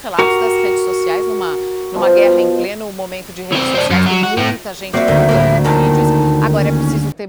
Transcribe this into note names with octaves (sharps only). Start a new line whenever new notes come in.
F#4 G4 A#4
B2 F3 D#5
E3 C4
C4 D4
F#2
F#3
F#4
A2
A#3 C4 F#4 D5 E5
D2 D#3
A2 G3 A#3
D#2 A#2 D#3 A5
C#4